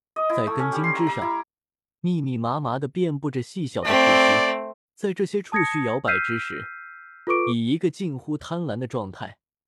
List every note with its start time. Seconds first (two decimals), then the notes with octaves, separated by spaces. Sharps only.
0.16 D#5
0.29 E4
0.47 A3
0.59 C#4
0.72 G3
0.84 C6
0.95 A#5
1.07 A#5
1.22 E4
3.85 A3 C4 D5
5.52 A5 D#6 G#6 A#6 C#7
6.07 E6 F6 G6 B6 C7 D#7
7.27 F4 A4 B4 C#6 D6 D7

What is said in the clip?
在根茎之上，密密麻麻的遍布着细小的触须，在这些触须摇摆之时，以一个近乎贪婪的状态，